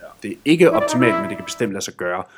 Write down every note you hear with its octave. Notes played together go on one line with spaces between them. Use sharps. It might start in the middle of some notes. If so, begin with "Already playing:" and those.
E4
D5
D#4
E4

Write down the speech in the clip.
Det er ikke optimalt, men det kan bestemt lade sig gøre.